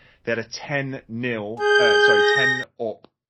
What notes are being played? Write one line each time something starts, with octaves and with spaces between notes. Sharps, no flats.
G#4 G6
A#6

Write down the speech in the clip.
they had a 10 nil uh, sorry 10 up